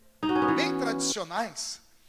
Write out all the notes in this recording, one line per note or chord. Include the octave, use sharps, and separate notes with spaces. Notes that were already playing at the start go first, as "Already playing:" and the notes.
D#4
F#4
C#4
B3
E3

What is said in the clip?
bem tradicionais,